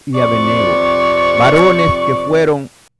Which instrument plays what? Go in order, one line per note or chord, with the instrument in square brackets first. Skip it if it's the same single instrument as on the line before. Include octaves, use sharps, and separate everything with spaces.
[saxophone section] F2 C3 D5 [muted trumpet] C#6